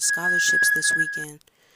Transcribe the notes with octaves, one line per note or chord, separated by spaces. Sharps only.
G#6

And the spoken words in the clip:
scholarships this weekend.